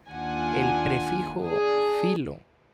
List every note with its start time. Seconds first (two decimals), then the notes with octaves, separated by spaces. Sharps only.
0.11 D#2 D4 F4 F#5 G#5
1.43 D4 G#4